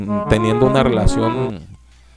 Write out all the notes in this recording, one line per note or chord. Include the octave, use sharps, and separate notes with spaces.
G#3
D3
F4
G#4
G#3
A#3
F#3
C#4
E4
C3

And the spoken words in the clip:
teniendo una relación